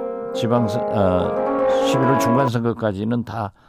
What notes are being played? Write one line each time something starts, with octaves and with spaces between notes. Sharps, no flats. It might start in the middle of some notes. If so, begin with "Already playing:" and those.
Already playing: G3 A#3 C4
C4
G#3
G#3 A#3
C4
C#4
C4
A#3
C#4
E4
E4
C#4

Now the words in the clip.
지방 아 11월 중간 선거까지는 다